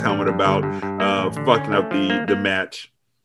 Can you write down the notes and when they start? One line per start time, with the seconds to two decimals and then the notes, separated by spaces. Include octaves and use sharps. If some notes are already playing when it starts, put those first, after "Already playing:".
Already playing: A1
0.09 G3
0.28 G2
0.45 G1
0.63 G2
0.82 G2
1.00 A#3
1.18 A1
1.37 D3
1.54 C#4
1.72 A3
1.91 F3
2.10 A#3
2.28 A#3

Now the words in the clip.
helmet about uh fucking up the the match.